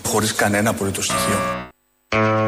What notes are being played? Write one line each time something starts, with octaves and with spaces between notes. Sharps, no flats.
B1 C#5 E5 D6